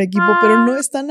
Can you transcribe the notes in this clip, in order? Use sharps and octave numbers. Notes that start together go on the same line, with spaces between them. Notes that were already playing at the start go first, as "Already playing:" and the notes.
F4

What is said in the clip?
equipo, pero no están